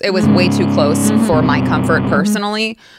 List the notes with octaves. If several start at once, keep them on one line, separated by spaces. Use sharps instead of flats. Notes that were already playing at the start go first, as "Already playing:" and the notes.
G#2 C#3
F#1 B2 G3 C4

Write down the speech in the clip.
It was way too close for my comfort personally.